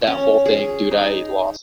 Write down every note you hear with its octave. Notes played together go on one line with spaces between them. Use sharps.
C#4
G#4
D#4